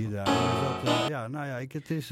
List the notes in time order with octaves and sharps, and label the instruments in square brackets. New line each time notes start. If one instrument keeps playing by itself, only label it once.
[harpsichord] F#2 C#3 F3 A3 [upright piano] C#4
[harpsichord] E3 G#3 B3 [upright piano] D4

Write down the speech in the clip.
hier draaien. Dus dat, ja, nou ja, ik, het is...